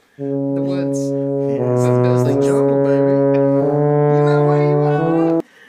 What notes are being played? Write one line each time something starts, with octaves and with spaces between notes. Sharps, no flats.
C#3
B2
C#3
D3
E3